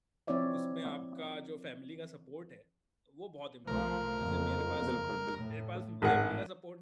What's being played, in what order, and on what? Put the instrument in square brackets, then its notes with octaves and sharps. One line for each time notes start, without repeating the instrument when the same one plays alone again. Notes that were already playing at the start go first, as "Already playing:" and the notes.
[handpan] F3 C4 E4 C#5 D5 E5
[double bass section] C2 F3 A3 [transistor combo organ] A#4
[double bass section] F#1 F2
A2
[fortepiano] G#1 G#4 F#5 [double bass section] A2